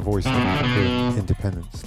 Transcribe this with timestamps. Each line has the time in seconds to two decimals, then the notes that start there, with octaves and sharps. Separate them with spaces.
0.26 C3
0.35 B2
0.45 F#2
0.54 D3
0.63 B2